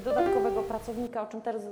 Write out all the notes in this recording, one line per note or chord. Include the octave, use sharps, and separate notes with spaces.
D5
F4
G4